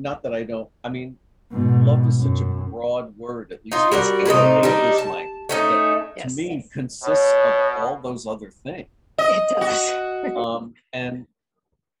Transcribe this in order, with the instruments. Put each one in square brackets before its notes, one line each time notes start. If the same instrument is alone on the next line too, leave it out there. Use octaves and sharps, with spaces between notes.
[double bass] G#2 B2
F#2
[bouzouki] D#4 F4
G3 F#4 A#4 D5
A2 C3 C4 D#4
G3 D4 D#4
A5
A3 C#4 D#4
[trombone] B2 [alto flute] C#5
[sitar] D#5
F#4